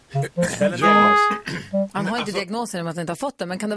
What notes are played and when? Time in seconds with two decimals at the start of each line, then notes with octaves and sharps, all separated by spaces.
0.15 C#3
0.38 F3
0.60 G3
0.83 G#3 G#4
1.73 G3